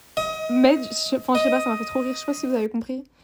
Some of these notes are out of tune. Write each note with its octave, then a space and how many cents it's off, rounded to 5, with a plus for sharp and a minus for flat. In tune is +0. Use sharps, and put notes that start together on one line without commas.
D#5 +30
D#5 +10